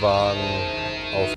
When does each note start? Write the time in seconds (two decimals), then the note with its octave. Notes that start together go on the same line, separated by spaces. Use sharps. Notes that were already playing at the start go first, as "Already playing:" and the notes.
Already playing: D#3
0.31 G#4 C5 E5 A5
1.11 D#4 F#4 B4 E5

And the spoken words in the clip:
Wagen auf